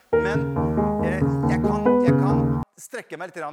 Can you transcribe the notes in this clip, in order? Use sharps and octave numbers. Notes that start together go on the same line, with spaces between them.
D#2 A#4
C#3
D#2
G#3
D#2
C#3
D#2
G#3
B3 B4
C#3
D#2